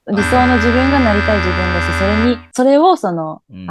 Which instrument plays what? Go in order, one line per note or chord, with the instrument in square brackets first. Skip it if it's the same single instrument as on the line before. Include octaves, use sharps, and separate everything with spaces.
[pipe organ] E2 D4 G6